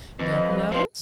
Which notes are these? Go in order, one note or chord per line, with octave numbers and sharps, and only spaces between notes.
F2 B4 D#5
C3 F3 B4 F5 C6